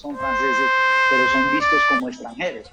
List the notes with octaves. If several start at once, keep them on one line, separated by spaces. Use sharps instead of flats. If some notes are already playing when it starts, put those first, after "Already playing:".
C5
D5